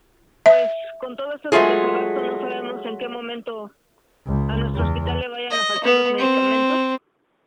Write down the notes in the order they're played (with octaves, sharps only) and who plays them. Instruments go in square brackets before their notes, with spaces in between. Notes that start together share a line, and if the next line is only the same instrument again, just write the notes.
[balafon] E5
[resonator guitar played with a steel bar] F#3 G#3 A3 F4 G#4
[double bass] C#2
E2
[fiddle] D#5
B3
C4